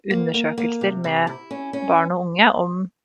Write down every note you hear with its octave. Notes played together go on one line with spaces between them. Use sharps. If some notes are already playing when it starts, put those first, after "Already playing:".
A#3
A#3
A#3
C3
C3
E4
C#4
C#4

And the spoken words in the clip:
undersøkelser med barn og unge om